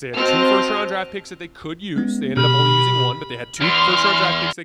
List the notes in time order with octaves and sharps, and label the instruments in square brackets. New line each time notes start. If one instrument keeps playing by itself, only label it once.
[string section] C4 F#4 C5 D#5 A5 F6
[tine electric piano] G#3 B3 C#4
[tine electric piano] B2 G4 F6 [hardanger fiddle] B5
[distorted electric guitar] E2 [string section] C6 F6